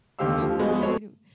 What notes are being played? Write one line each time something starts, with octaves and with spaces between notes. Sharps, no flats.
D#2 D3 G4 C5 F5 E6
F3
G#3 B3 F#4 D#5
C4 A4 C#5